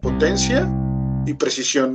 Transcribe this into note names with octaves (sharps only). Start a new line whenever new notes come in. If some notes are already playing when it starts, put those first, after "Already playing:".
C2 C3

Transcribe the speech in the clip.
Potencia y precisión.